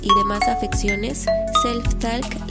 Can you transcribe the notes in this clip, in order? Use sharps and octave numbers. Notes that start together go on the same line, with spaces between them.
C#6
F#5
C7
E5
D#6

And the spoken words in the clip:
y demás afecciones, Self Talk,